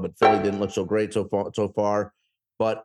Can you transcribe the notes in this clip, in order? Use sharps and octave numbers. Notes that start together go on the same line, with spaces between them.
A4 E5 G5